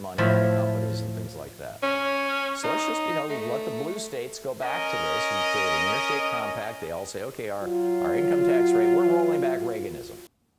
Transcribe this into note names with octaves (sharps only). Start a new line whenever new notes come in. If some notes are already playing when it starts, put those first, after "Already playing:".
A2 F3 E5
C#4
D#4
A3
C#4 A#4 D#5
F#3 F4